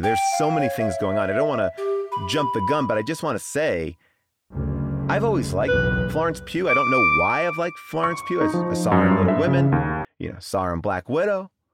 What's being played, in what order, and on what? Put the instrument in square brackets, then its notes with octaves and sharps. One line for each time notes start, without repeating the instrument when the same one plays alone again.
[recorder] G5
F5
C#5
E5
G4
B5
[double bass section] F#1 D2
[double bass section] F#1 B1 E2 [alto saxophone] B4
[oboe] D6
[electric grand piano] C#6
D#4
F3
F#2
G2
E5
C#3
D#2